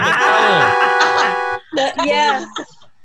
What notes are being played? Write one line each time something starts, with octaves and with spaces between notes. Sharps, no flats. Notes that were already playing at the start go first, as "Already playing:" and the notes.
F#4 G4 B4 G#5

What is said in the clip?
tell her. yeah.